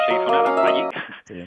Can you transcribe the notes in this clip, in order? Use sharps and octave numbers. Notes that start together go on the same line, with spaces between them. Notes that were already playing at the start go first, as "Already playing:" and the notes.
Already playing: D#5 F5
F#3
A#3
C#4 F5
E5
F#3 D#5